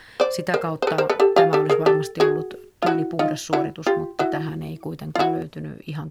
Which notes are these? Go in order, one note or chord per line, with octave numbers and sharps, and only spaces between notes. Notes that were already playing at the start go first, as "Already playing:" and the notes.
C5 D5
A#4 C5
C5
A4 B4
A#4 C5
A4 B4
G4 A4
F4 G4
G4 A4
G#4 A#4
G4 A4
F#4 G#4
F4
E4 F#4
D#4 F4
E4 F#4
F4 G4
E4 F#4
F4
E4 F#4